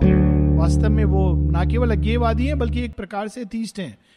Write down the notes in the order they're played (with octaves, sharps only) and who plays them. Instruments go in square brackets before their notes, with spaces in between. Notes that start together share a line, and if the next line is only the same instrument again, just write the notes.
[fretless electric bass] D2 F#3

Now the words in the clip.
वास्तव में वो ना केवल अज्ञेयवादी हैं, बल्कि एक प्रकार से तीस्ट हैं